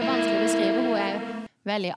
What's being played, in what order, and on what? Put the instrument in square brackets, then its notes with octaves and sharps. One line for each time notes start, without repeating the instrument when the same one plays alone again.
[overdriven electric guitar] A3 A#3 [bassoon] E4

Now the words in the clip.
er vanskelig å beskrive. Hun er veldig